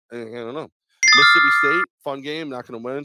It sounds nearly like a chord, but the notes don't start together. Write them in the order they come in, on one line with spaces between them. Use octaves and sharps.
C7 A6 D#6 D6 F6